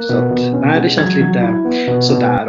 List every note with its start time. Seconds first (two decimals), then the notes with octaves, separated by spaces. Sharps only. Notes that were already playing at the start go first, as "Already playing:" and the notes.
Already playing: A#3 F#6
0.09 B2
0.30 B2
0.53 C#4
0.76 G#3
0.98 F#3 G#6
1.21 F#3
1.42 E4
1.65 B3
1.87 B2
2.09 B2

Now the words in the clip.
Så att, nej, det känns lite sådär.